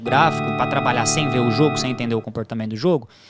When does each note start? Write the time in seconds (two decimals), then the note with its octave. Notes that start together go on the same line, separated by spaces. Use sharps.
0.06 A2 D3 F#4 G4 E5 D#6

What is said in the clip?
gráfico, para trabalhar sem ver o jogo, sem entender o comportamento do jogo,